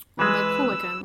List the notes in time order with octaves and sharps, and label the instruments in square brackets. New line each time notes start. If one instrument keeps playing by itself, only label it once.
[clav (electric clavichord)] E3 G#3 [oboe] B4 [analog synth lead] E6